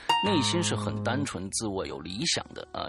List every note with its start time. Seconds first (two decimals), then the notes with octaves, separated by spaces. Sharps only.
0.09 A#5
0.26 G#2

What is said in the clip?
内心是很单纯、自我有理想的啊。